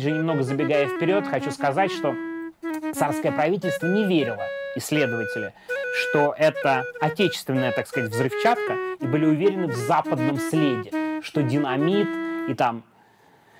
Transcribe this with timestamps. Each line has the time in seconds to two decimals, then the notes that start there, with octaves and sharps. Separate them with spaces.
0.08 B4
0.27 A#4
0.46 G#4
0.58 E4
0.72 G#4
0.84 F#4
0.96 E4
1.08 D#4
1.20 C#4
1.39 C#4
1.58 C#4
1.76 D#4
1.87 F#4
1.95 E4
2.63 E4
2.70 D#4
2.81 D#4
2.95 C#4
3.07 D#4
3.26 C#4
3.63 C#5
3.81 B4
4.19 C#5
4.28 B4
4.37 C#5
4.94 B4
5.69 B4
5.76 C#5
5.84 B4
6.54 C#5
6.62 B4
6.73 A#4
6.80 B4
6.94 B4
6.99 A#4
7.18 B4
7.55 C#5
7.92 B4
8.11 A#4
8.30 G#4
8.55 G#4
8.67 F#4
9.00 D#4
9.04 E4
9.42 D#4
9.55 E4
9.67 A#4
9.75 F#4
9.79 G#4
10.04 D#4
10.17 D#4
10.35 E4
10.54 F#4
10.92 D#4
11.34 E4
11.41 D#4
11.54 E4
11.67 F#4
11.79 F#4
11.91 E4